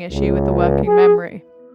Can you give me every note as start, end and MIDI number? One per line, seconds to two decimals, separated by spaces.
0.13 0.83 37
0.85 1.13 68